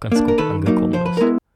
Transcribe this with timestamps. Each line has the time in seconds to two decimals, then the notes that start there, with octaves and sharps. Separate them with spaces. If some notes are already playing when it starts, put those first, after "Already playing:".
0.12 A#3 D4
0.28 A#4
0.38 D#3 A4 B4
0.66 F#3 A#3 D#4
0.93 F3 C5
1.06 B4
1.17 G#3 B3 E4 A#4